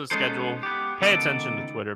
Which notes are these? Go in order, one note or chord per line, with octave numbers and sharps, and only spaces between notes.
G#3 B3 C#4 D#4 A4 C5
B3 G4
C#2 D#3 B3 A4 A#4 D5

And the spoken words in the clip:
the schedule pay attention to Twitter,